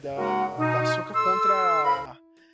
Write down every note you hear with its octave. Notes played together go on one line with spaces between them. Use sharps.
G#3 A#3 D#4 F#4 A#4 F#5
B2 D#4
A4 C6 E6
A4 A#4 C5 F5 B5